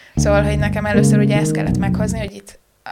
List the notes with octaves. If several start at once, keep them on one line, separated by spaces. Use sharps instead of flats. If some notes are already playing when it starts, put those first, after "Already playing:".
D2
G1
C#3 G#3 A#3
D#3
F1 B1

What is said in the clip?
Szóval, hogy nekem először ugye ezt kellett meghozni, hogy itt